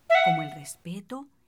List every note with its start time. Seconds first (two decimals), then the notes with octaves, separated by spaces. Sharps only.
0.10 E5
0.15 F#5